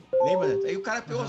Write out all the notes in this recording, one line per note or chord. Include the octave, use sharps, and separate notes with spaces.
C5
A5
C#5
A#5
G4